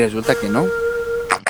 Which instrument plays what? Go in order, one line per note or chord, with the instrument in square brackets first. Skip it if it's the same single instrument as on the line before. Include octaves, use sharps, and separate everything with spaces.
[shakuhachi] A#4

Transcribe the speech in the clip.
resulta que no.